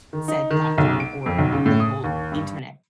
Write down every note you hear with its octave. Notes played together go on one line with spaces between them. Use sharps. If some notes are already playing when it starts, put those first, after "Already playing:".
D#3
D#4
D#3
B1
D7
F2
B1
C#3
A2
D#6
D#2
G2